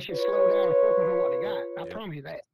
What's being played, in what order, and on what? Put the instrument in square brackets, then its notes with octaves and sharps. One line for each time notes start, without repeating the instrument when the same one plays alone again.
[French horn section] F4 B4 C#5